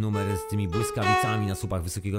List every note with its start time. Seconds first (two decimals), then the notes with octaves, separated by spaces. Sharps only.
0.13 A4
0.72 G#4
1.02 F#4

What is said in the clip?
numer z tymi błyskawicami na słupach wysokiego